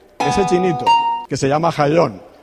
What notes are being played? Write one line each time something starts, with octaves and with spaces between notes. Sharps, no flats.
B3 G#5
A#5